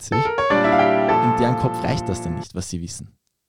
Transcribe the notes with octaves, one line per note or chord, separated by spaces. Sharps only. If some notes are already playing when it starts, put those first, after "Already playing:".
A4
A#4
C#5
A#2 G3 D4 D5
E4 E5
F5
G4 G5
A#2 F3 A4 A5